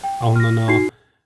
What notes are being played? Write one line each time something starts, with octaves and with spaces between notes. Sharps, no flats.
G5
F6 A#6
D#4 F#4 C7